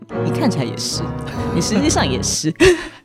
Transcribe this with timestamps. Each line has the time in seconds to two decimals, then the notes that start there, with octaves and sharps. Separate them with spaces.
0.12 A#2 D#3 F#3 A#3
0.62 B2
0.93 C#2 B2 D#3
1.34 G1 D#2 A#2 C#3 B3
1.77 C2 G2 C#3 E3 G3